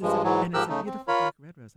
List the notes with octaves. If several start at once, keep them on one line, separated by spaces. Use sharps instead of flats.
G2 F3 G#3
G#2 E3 F#3
G#2 F3 G4 A#4 E6 F#6
C#3 A3 D#4
C4
F4 A#4 C#5 B5